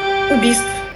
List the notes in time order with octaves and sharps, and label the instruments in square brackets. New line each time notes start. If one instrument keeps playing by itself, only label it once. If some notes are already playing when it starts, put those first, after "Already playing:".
Already playing: [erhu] G4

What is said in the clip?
убийств,